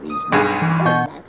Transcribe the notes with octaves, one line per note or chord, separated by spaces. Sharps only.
D#6
B1 G2 G#4
E3
B2 C#6 G6